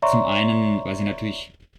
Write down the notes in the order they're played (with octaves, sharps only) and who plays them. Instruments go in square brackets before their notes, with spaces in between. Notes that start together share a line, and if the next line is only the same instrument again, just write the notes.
[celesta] C#5 D5 E5 A#5 C6 C#6